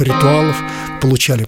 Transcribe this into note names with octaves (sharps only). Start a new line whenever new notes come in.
D#3 C4 D#5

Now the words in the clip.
и ритуалов получали.